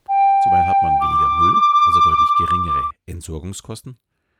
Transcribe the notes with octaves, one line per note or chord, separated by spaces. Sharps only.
G5
D6